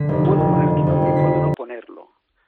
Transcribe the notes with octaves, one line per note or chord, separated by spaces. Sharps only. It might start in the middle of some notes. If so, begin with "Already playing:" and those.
Already playing: D3 B6
F1
F2
F1
D3
F1
F2
F1 C7
D3 B6